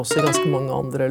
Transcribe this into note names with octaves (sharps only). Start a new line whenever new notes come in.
A#4
D#5
E4
F#4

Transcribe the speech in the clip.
også i ganske mange andre